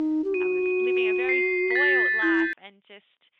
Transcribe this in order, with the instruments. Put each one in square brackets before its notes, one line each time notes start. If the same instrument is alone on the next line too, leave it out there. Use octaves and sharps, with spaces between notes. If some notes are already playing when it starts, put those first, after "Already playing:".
Already playing: [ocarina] D#4
G4
[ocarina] F#4 [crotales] D#7
[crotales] D#7
D#7
C7
B6
A6
[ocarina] E4 [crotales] G6